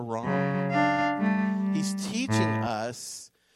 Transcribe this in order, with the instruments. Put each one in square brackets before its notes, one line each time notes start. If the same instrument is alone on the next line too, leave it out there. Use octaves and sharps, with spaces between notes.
[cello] C#3 F#3
D4 F5
G3 A3
G3
A2